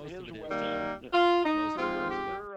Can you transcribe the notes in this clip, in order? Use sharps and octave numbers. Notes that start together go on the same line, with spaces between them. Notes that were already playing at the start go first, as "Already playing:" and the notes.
D#3 G3 A#3
F4
D#4
G#2 F3 C4 F4
G4